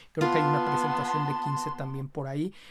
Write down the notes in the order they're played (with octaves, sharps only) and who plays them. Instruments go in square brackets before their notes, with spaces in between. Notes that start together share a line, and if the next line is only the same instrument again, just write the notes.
[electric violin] B3 [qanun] F4 [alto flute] A5 [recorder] C6